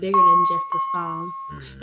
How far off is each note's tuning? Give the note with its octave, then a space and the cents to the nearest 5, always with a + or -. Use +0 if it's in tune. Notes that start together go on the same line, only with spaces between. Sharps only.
C#6 -35
C#6 -45